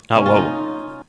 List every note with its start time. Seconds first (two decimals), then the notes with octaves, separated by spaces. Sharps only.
0.16 C#4
0.26 F4
0.36 D#4